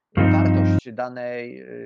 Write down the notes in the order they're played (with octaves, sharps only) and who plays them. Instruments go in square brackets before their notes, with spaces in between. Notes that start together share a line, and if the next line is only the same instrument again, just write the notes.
[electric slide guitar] G2 F3 C4 D#4